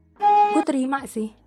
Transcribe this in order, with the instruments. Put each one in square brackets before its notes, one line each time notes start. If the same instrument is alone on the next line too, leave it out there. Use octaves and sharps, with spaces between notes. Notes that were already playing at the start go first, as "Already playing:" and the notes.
[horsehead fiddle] G#4 [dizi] G#5